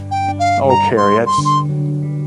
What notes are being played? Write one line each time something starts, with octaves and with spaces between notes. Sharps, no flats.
G5
F5
A#5
C6
C6
C6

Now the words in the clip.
Oh, Carrie, that's,